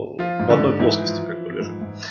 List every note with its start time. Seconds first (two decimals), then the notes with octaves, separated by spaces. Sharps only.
0.19 F3 F4
0.40 G#2
0.49 D3 D4
0.60 G#2
0.80 G#2 E3 E4
1.01 F3
1.21 F3
1.41 F3
1.61 G#2
1.82 G#2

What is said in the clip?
в одной плоскости как бы лежит.